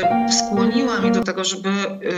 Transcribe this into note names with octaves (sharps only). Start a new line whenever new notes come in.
F5
A#3 G5
A#3
A#3